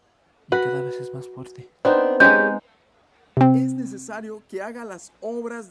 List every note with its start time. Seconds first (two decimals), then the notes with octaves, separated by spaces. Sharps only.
0.52 F#4 B4
1.85 B3 C4 D4 D#4
2.20 G#3 C#4 D#4 G4 G#4 G6
3.37 C3 C4